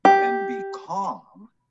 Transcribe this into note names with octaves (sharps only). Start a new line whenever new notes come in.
G4